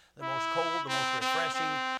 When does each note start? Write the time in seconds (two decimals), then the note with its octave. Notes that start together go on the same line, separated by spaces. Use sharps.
0.22 E4
0.89 C4
1.21 C4
1.55 C4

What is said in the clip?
the most cold, the most refreshing